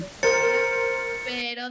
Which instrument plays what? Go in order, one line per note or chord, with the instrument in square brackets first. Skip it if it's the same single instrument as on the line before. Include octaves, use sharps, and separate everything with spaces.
[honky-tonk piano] A#4 C5 [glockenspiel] A6 C#7